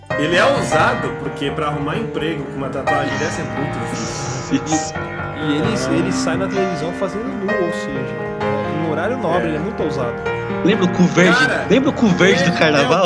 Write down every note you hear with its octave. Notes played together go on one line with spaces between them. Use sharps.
C2 C5 D#5
A#2
D5 F5
C2
D#5 G5
C2
D#3
D#3
D#2
D#3
D3
G#3
G#3
F1
A#1 D#5 G5
G#2
A#1
A#1
D#3
G1
G1
D#3
G1 D#5 G5
G1
G1
D#3
C2
C3
C3
C2
G3 D5 F5
F2
F2
G3
G#3 C5 D#5
G#3
D#3
G#3
G#2 G#4 C5
F3
G#2
F3
D#2
G3
D#3
D#3
A#1 A#4
G3
A#2
A#1
D3 A#4
F1
D3
F1
A#2
F3
F3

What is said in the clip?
ele é ousado, porque pra arrumar emprego com uma tatuagem dessa é muito difícil. Isso. E ele, Então- ele sai na televisão fazendo nu, ou seja, né, em horário nobre, É. ele é muito ousado. Lembra o cu verde? Cara, lembra o cu verde É- do carnaval?